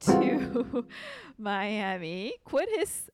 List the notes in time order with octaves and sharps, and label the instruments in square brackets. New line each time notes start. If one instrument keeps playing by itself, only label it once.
[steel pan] E3 G3 G#3 C4 F4 F#4